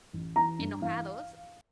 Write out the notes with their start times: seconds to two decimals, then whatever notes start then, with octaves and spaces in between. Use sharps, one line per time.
0.13 A1
0.36 E3 A#5
0.59 G2
0.81 E3 F5